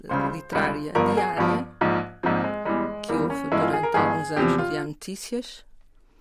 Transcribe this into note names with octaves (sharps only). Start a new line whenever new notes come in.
C#2 C#3 G3 C5
C#2 C#3 G3
G1 G2 F3 A#4
G#4
G1 G2 F3
A#1 G#2 F3
A#1 G#2 F3 C4
G#3
E2 E3 G3 G#3
E2 E3 G3 A#3
C#4
G1 G2 E3 G#3 E4
F4
G#4
A#4
G1 G2 E3 G#3 G#4
E2 C3 F3 G4
F4